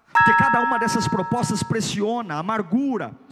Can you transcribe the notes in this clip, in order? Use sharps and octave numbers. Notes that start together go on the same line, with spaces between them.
A#5 E6 G#6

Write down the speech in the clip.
porque cada uma dessas propostas pressiona, amargura,